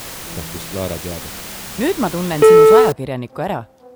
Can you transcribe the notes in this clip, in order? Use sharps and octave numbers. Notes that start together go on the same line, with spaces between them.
A4